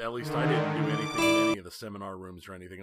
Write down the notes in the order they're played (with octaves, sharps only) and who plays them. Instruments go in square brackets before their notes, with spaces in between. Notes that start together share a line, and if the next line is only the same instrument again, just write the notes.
[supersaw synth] D3 D#3
D6
[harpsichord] E4 D5